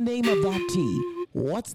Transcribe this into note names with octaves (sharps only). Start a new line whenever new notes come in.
G4
F4